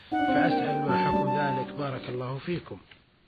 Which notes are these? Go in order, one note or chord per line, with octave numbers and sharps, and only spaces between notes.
D#4 F#5
D4
C4
D4
A#3 G5
F#5
G5
F#3 A5
G3
A5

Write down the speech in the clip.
فأسأل ما حكم ذلك بارك الله فيكم.